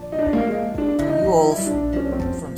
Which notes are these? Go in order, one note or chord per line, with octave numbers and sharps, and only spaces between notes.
D#4
D4
A#3
G#3
D4
E4
D#4
E4
E4
D4
C#4
C4